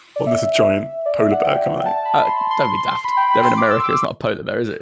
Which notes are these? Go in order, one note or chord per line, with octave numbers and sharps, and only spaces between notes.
D5
E5
D5
E5
F#5
G5
A5
B5
C6
C6
C6
C6
C6
B5
G5
B5
C6
D6
E6
D6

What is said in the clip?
What? There's a giant polar bear coming out. Uh, don't be daft. They're in America. It's not a polar bear, is it?